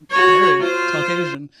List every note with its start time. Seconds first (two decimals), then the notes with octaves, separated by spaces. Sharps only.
0.10 F#4 C#5
0.60 F4 C5